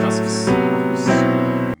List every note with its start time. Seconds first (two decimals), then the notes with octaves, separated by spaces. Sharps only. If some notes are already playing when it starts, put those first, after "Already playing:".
Already playing: A2 F#3 A3
0.47 C3 F#3 B3
1.06 B2 F#3 C4 E4